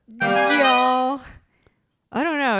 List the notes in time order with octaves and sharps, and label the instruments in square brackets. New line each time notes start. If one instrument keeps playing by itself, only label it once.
[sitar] G3 A#3 [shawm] G5
[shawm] G#5
B4
D#5